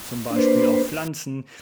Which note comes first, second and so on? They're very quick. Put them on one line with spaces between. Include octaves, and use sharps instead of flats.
D4 A#3 C5 B4